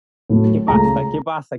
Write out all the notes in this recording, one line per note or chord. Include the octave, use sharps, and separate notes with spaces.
A2 F#3 A3
C#2 C#3 A3 A#5